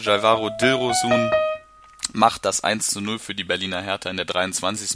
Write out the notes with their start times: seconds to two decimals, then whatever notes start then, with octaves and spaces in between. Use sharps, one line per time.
0.06 D#5
0.34 E5
0.62 E5
0.89 F#5
1.11 D#5
1.32 D#5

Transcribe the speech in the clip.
Jaivaro Dilrosun macht das 1 zu 0 für die Berliner Hertha in der 23.